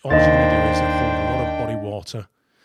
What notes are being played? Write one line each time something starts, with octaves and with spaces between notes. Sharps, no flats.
D#2 D4 C5 D#5 G5 A6